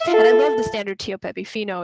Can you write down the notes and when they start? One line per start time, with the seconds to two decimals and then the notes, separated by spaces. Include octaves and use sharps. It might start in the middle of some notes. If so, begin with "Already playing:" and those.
0.01 E5
0.07 F4
0.14 A4